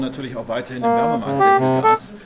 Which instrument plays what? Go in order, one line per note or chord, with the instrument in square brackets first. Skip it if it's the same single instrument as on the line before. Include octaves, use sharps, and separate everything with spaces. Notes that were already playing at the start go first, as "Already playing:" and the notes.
[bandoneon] A#3
C#3
G4
C3
A4